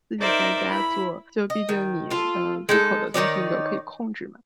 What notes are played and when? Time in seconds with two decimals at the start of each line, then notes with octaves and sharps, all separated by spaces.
0.20 D#4 A#4 C5 D5 E5
0.69 E4 B5
1.50 D#5
1.69 D#3
2.10 F4 A4
2.69 G#3 D#4 A4
3.14 D#3 D#4 C#5 D5